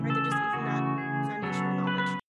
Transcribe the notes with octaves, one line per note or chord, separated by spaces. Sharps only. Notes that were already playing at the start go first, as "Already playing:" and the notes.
Already playing: C#3 E3 A3
A4
G#4
C#3 E3 A3 F#4
G#4
C#3 F#3 B3 A4
B4
B4